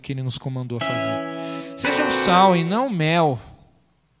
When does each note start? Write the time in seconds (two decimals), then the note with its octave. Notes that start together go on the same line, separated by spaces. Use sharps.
0.81 E3 C#4 E5
1.85 A#2 D3 C4 F#4 B4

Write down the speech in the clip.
que ele nos comandou a fazer. Sejam sal e não mel.